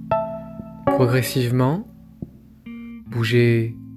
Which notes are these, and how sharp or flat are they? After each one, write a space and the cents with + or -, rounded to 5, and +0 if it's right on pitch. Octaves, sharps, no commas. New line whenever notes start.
E5 +0 A5 +0
C#4 +0 F#4 +40 C#5 +40